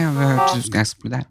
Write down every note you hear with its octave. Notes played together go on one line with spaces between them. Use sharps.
A#3
F#3 G4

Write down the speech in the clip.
ja, vi hørte du skal eksplodere.